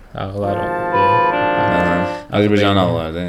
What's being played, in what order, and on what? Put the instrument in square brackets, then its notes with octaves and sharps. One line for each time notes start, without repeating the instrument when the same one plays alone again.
[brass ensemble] G#1 F3 A5
[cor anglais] B4
D4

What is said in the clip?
ağlar deyim. Azərbaycan ağlardı.